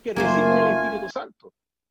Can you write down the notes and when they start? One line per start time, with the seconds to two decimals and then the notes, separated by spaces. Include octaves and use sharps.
0.16 F#1 A3 A#3 F4 G#4 C5 G#5